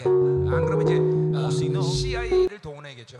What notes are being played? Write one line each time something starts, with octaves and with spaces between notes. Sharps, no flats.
C#3 F#4 A#4
C#3
F2
D#3 B4
A#4
D#3
G#4
D#3 F#4 A#4
D#3
D#3
D#3
C#3
C#3
C#3
G#1
G#1
F#4